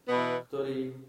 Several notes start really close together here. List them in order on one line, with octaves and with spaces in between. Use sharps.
B3 B2 E3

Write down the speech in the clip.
ktorí